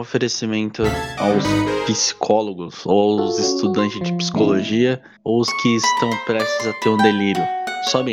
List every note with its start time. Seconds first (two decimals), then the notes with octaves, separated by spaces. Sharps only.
0.82 A1 D2 C3 A4 F5 B6
0.94 A5 G#6
1.17 D#5 F#5 D6
1.30 D3 G3 C4
1.44 G#1 D#4 B4 B5 D#6 C#7
1.67 G#4 A#4 C5
3.18 F4 F#4 A4
3.41 C#4 F#4
3.66 F#4
3.79 C6
4.01 F3 F4
4.34 A#2 E3 G#3 C#4 E4
5.48 C#6
5.84 B5
5.97 A#5
6.12 C5
6.40 D5
6.60 C6
6.82 B5
6.99 G5
7.35 F#4
7.67 F#5
7.87 C#5